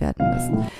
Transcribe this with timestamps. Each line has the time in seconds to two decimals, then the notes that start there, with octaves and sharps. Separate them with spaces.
0.20 B2 F5
0.49 A2 E3